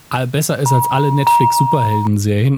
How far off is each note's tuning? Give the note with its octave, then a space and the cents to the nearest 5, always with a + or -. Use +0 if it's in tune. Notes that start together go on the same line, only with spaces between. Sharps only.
A#5 +40
A#5 +25